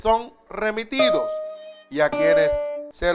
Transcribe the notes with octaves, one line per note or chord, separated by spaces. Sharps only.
D#5
D4